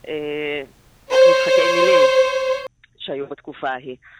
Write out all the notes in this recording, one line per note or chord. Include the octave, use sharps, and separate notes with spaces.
C5 C#5